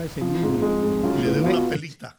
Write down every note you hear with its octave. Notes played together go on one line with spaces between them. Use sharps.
F2 F3
G#2
G#3
G#2
F#2 F4
A2 B3
B2 F4